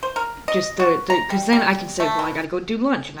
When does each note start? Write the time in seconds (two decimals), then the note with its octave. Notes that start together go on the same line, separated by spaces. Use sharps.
0.03 C5
0.16 A#4
0.48 D#5
0.80 F#4
1.10 A#5
1.30 G3
1.53 G3
2.00 A3
2.19 E3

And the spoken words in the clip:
Just the because then I can say, well, I got to go do lunch and